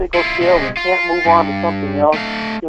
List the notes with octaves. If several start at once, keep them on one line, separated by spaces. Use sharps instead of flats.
E4 F4
C3 G#3
F4
G2
A3 F5